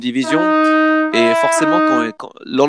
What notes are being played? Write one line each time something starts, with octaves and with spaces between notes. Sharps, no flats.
D#4
E4
D#4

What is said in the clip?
division et forcément lors